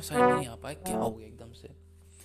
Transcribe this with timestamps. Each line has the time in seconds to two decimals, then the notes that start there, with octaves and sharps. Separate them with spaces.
0.15 B2 F#3 B3
0.82 F#3
0.87 A2